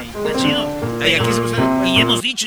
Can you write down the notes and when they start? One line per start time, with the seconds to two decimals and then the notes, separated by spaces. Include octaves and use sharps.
0.15 G#3
0.25 A#3
0.34 C4
0.44 D3 D4
0.82 A#2 A#3
1.20 A#2 A#3
1.58 C3 C4
1.96 A#2 A#3